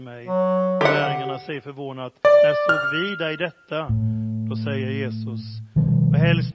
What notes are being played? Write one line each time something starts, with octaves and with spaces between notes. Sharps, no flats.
F#3
D3 G4 F#5
D5
F6
A2
B2 D#3 F3 G3